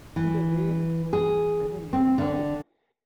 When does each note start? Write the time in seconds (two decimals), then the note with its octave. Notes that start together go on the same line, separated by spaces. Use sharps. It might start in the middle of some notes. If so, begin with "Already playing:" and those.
0.16 E3
1.13 G#4
1.93 C4
2.18 D3